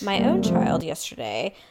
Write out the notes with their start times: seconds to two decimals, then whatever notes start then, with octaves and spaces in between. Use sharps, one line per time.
0.15 E2 C3 G3 A#3
0.43 F3 A3